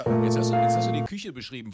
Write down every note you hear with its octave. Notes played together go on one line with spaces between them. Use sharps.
A#2 A3 A#4
F5